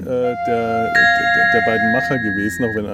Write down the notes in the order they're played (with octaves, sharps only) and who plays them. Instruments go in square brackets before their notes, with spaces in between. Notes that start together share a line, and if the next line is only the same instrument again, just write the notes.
[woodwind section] F5
[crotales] G#6 A#6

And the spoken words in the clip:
äh, der, der, der beiden Macher gewesen, auch wenn